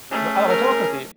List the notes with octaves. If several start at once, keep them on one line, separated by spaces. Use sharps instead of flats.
A3 C#4 G#4
A#4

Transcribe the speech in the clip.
Allora facciamo così.